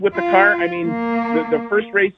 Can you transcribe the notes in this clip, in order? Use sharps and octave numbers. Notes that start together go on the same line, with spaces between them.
F4
A#3